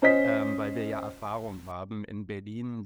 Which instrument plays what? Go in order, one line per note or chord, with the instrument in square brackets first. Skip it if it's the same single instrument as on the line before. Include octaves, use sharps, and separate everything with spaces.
[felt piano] C#4 C5 D#5 B6